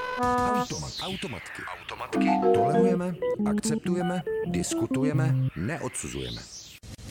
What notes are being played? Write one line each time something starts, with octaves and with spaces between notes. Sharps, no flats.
B3
G3 C4 D#4 F4 A4
F5 F#5 G#5 A5
F#4 A#4 F5
A4 F5
G3 B3 A#4
B4
G#3
A3
F#3
F#5
A4
F3
E4
C4
C3